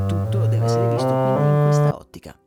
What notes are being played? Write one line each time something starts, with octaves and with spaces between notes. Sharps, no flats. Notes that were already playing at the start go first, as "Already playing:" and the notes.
Already playing: G2
A2
A#2
C3
D3